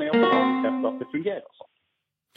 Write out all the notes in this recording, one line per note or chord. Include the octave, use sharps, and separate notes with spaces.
A#3
F#4
C4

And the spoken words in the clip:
jeg iallfall avkrefte at det fungerer sånn.